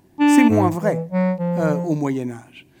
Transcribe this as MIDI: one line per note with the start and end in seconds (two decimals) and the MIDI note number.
0.20 0.47 62
0.50 0.68 44
0.78 1.02 52
1.10 1.32 54
1.38 1.92 53